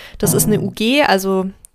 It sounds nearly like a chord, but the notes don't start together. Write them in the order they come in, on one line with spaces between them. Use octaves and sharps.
F3 D#3 B3 B2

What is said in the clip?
Das ist eine UG, also